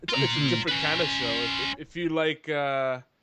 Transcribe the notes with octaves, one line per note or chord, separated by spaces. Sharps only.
F4 A#5
C#4 B4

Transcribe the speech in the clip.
It's, it's a Mhm. different kind of show. If if, if you like, uh,